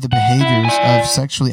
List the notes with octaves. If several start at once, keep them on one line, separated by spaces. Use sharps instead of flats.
F#5
E4
D5 G#5